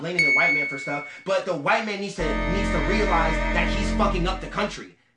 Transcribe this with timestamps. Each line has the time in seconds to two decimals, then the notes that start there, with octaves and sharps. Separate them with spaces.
0.19 C#7
2.19 F1 A3 D4 D#4